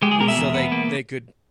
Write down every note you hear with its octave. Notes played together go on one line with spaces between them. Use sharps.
G#3 G4
G#4
B2 A#4
E5
E2
B3
A#3